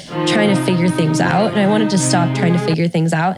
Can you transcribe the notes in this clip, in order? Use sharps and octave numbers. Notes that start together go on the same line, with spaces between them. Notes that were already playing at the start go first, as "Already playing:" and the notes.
D#3 F3 F4
C3 D#4
C3 D#4
F3 F4
D#3 D#4
C3 D#4
G#3 G#4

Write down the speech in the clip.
trying to figure things out and i wanted to stop trying to figure things out